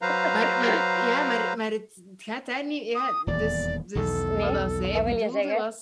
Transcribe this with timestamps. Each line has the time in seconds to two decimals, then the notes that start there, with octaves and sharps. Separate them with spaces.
0.02 F#3 B4 C5 F5 A#5
2.94 D#6
3.27 D#1 E2 D5
3.95 B1 E2 D#3 A4